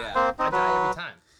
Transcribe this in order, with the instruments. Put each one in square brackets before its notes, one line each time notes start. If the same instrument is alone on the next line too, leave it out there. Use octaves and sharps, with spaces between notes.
[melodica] A#3 C4 C5
C4 D#4
F#3 B4